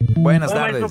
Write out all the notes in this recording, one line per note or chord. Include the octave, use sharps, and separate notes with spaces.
A#2
A2
E3